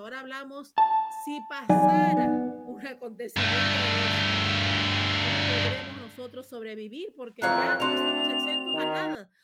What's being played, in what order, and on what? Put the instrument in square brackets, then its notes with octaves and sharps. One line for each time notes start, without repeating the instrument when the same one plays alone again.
[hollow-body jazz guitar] A5
[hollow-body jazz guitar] E2 F#3 [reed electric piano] D#4 D5 G#5
[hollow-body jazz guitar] B3
[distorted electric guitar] G2 A3
[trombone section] F2 E3 [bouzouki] C#5 F5 A#5 [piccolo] F#6
[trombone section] A3 D4 [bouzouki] C4 F#4 [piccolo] F7
[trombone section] D#3